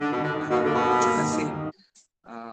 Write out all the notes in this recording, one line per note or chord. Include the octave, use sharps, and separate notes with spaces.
D3 D#3
B2
D#3
D3
D#4
B2 A#3
D3 A#3
B2
A#3
A#3
D#3
D#4
D#3